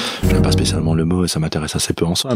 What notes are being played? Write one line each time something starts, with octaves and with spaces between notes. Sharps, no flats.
G1 F#2 C3 D#3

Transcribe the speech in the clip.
n'aime pas spécialement le mot et ça m'intéresse assez peu en soi.